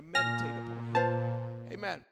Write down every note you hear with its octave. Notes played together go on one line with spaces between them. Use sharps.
A#2 G#5 F6 A#6
B4 C5 F5 A5